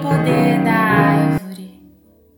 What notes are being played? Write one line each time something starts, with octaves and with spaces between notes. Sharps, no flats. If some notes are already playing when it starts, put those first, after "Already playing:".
Already playing: D#3
D#3
C#3 F#3
C#3
D#3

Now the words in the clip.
poder da árvore